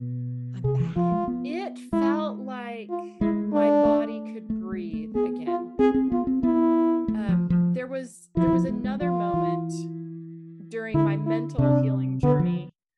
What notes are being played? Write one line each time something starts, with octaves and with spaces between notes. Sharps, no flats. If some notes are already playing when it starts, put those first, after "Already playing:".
Already playing: B2
C3 G#4
E3
F3 F4
G#3
B3
G#3 E4
F4
G#3 E4
D4
A3
A3
G#3
A3
B3 G#4
F4
C4 G#4
C4
B3 F4
C4
B3 E4
A3
F3
F3
F3 E4
E3
F3
G#3
G#3
F3 F4
E3
D3 E4
E4
C3 D4
D3 B3
F3